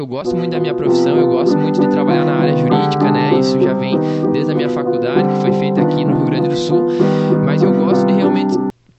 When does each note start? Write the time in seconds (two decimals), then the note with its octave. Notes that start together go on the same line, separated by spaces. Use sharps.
0.24 B2 B3 F4
0.55 B2 B3 F4
0.85 C3 F3 B3 F4
1.16 C3 F3 B3 F4
1.46 G3 B3 D4
1.77 G3 B3 D4
2.08 D#3 B3 F4
2.39 D#3 B3 F4
2.70 D3 G#3 D4 G4
3.00 D3 G#3 D4 G4
3.30 C3 G3 C4
3.61 C3 G3 C4
3.92 D#3 B3 D#4 G4
4.23 D#3 B3 D#4 G4
4.54 B2 B3 F4
4.84 B2 B3 F4
5.15 D3 G3 C4
5.46 D3 G3 C4
5.76 D#3 B3 D4 F4
6.08 D#3 B3 D4 F4
6.37 F3 B3 F4
6.69 F3 B3 F4
6.99 D#3 G3 B3
7.30 D#3 G3 B3
7.60 C3 G3 B3 F4
7.91 C3 G3 B3 F4
8.22 C3 G3 D4
8.52 C3 G3